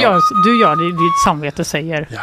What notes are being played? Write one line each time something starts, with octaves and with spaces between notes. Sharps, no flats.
D#6
D#6
C#6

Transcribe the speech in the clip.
gör, du gör det ditt samvete säger.